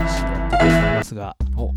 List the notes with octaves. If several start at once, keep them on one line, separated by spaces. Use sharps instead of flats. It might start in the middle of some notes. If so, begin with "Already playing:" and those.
Already playing: F2 E3 E5
F5
E2 E3 E5